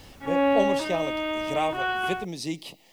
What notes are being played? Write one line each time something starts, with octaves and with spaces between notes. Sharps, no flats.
C#4
D#4
F#4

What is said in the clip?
met onwaarschijnlijk grave, vette muziek